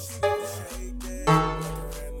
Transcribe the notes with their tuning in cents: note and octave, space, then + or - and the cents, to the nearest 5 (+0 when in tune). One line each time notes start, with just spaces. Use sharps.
G#4 +0 D5 +0
D#3 +40 A4 +0